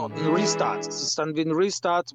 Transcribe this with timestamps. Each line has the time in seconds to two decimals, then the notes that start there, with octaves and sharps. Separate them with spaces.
0.11 E3 G#3 D4 G#4 E5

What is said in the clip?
und ein Restart. Es ist dann wie ein Restart.